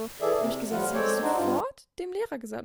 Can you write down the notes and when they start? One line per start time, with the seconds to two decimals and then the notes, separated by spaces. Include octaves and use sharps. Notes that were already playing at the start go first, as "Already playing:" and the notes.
0.21 E3 G#4 A4 D5 E5
0.38 C3
0.71 A2 F3 G3 F4 F5 F#5
0.94 G#3 C4 A4 C#5 D5 G5
1.22 D4 D#4 F#4 C5
1.37 G2 F4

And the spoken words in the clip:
Dann habe ich gesagt, das hätte ich sofort dem Lehrer gesagt.